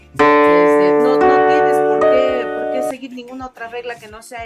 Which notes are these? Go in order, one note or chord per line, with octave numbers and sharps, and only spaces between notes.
D3
F#4
D#5